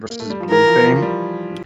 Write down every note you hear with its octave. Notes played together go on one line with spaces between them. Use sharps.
A#3
A3
G3
F3
E3 A#4
F3
F3
F3
G3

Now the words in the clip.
versus Blue fame, if